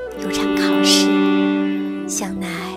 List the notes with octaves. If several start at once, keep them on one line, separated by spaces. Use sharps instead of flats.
G3 D4